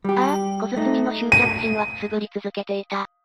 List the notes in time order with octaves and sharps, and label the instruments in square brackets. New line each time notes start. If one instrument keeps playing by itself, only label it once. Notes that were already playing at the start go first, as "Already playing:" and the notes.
[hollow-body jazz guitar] G3 G4
A3 D#4
[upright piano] D#7